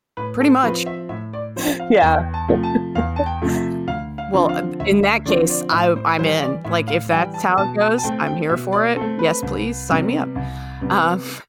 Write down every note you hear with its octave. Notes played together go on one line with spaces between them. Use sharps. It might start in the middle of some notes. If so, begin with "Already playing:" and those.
A2 B4
A4
F3 C4 B4
E5
A2 E5
D5
F3 C4 C5
F5
E2 G5
A5
C3 F3 A3
A5
E2 F5
A5
G5
C3 F3 A3
E5
D2 F5
F5
D3 F3 C4
F5
D2 E5
E5
D3 F3 C4 D5
D5
A2 E5
C5
E3 G3 C5
D5
A2 E5
F5
E3 G3 G5
A5
B2 A5
A5
A5
A3 C4 G5
G5
B2 E5
D5
A3 C4 A4
B4
C2
C3 G3 B3
C2
C3 G3 B3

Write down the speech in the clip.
Pretty much. yeah. Well, in that case, I, I'm in. Like, if that's how it goes, I'm here for it. Yes, please sign me up. Um,